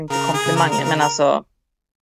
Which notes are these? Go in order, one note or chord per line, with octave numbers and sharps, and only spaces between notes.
C#3 A#4
G#4
C#3
A#4
A#4
C#3
A#4
A#4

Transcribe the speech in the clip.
inte komplimanger, men alltså